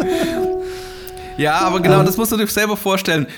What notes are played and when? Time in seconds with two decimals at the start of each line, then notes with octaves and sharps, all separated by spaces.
0.02 F#4
0.11 E4
0.24 E4
0.36 F#4
1.60 E4
1.84 F#4